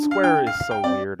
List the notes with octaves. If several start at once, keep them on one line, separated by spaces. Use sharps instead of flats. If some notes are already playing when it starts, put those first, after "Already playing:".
Already playing: D4
F5
G5
F5
F5
G5
C4 D5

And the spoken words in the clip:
Square is so weird.